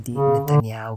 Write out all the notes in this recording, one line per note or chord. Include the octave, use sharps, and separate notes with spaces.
C#3
D3